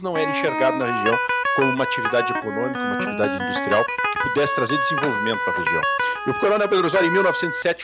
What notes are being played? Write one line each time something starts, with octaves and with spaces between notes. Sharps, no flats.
C#4
D#4
F#4
C#5
B4
B4
C#5
B4
B4
G#4
F#4
D#4
C#4
B3
F#3
G#3
C#4
B3
C#4
C#5
B4
B4
G#4
G#4
B4
C#5
C#5
G#4
B4
B4
B4
C#5
B4
G#4
B4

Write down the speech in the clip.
não era enxergado na região como uma atividade econômica, uma atividade industrial que pudesse trazer desenvolvimento para a região. E o Coronel Pedro Osório, em 1907,